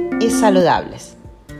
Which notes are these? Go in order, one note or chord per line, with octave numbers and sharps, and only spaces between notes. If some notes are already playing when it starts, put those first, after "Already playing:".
Already playing: F4
C4
C4